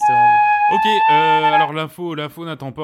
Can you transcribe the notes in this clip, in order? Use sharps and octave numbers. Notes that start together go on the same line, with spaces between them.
G#5
A5
A5
G#5